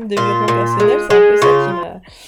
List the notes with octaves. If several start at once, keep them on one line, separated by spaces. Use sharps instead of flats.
A#2 F4
A#2
G#3
G#3
C#3 F4